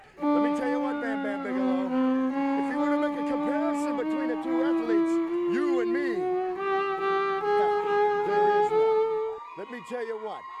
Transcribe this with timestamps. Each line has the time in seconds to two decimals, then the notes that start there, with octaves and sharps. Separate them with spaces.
0.20 D4
0.63 D4
1.05 C#4
1.48 C4
1.90 C4
2.33 C#4
2.75 D4
3.18 D4
4.03 D#4
4.46 E4
4.88 E4
5.31 F4
6.16 F#4
6.59 G4
7.02 G4
7.44 G#4
7.87 G#4
8.29 G#4
8.72 A4